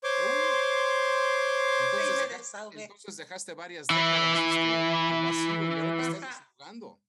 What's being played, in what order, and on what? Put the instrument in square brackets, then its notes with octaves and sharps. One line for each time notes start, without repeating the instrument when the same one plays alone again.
[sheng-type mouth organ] C5 C#5 C6 D6
[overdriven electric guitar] E3 E4